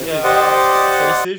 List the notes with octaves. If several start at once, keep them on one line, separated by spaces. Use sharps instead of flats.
G4 C5 D5 D#5 F#5